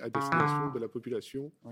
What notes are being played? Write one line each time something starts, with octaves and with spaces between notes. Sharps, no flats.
C#3
E3
D3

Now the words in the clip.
à destination de la population